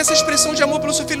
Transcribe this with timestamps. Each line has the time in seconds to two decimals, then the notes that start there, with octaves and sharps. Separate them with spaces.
0.08 D#5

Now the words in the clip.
essa expressão de amor pelo seu filho